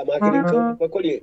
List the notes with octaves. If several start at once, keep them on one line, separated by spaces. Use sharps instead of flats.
G#3
C#4
F3
A#3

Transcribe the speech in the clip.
a máquina em campo para colher.